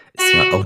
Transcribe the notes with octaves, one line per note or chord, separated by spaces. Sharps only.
F#4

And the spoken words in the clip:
ist ja auch